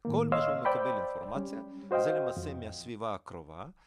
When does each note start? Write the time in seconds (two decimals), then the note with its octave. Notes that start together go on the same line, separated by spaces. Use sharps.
0.05 A2 D#3 A#3
0.32 C#5 D#5 F5 C6 E6
0.65 C5 D5 G5 B5
1.35 G3 C#4
1.91 F#4 C5 D#5 F5 G5
2.37 F2